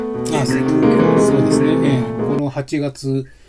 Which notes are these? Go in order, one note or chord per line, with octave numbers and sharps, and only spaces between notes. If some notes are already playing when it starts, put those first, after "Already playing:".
Already playing: A3 B3
B2
C3
D#3
C3 G#3 A#3
E3 G#3 A#3
A3
C3 G#3
G#3
D#3
C3 A3
E3
A#2 A3
B2 G#3 A#3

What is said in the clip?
前回東京のそうですね、ええこの8月